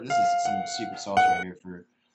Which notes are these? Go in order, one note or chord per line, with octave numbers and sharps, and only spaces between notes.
F5
F#5
F#5